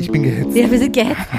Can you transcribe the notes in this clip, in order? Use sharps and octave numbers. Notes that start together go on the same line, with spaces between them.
A2
C#2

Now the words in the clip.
ich bin gehetzt. ja, wir sind gehetzt.